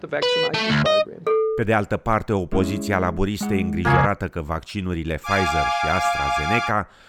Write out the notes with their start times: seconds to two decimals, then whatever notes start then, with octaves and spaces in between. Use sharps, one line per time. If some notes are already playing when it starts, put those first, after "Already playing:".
0.22 B4
0.54 A3
0.70 D2
0.86 D#5
1.27 A4
2.52 G#3 C#4 E4
3.41 G#3 F#5
3.85 C#2 C3 G#3 A#3 F4 G#4 C#6
5.24 F5 G#5 D6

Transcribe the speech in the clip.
the vaccination program. Pe de altă parte, opoziția laboristă e îngrijorată că vaccinurile Pfizer și AstraZeneca